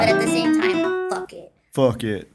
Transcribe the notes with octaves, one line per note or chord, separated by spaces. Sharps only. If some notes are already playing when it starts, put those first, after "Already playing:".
Already playing: F#2 D#3 A3 C4
G4
E4
D#4
F#4
E4
F#4